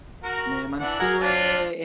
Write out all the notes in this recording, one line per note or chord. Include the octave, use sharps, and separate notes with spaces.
F#4 A#4
E3 D4 F#5
G#4 A#4 F#5
C4 D4 F4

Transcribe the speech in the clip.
me mantuve